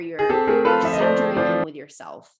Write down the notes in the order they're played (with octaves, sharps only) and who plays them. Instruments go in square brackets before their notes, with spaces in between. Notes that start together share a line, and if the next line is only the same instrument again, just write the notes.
[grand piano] G#4
[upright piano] C4 [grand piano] G4 A4
[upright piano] A3 [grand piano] G#4 A#4
[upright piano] F4 [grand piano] A4 B4
[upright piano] F3 [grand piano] E5
[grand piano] D#5
[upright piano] A3 [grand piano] C5 D5
[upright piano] C4
[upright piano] F3 [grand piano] C5 D5